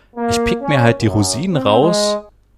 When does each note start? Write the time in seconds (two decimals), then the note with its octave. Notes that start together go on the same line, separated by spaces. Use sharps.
0.16 A#3
0.61 C#4
0.98 F#2
1.51 C4
1.81 G#3